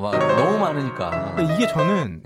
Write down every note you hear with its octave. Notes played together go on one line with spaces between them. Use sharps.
C3 D#3 F#3 D#5
C#5
C5
C#5
C#3 E3 E5
E5
D#5
E5
C5